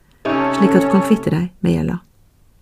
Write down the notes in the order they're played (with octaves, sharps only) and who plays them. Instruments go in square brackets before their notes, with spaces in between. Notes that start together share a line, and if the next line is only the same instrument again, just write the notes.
[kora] C3 D#4 [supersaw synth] C#4 A4 C#5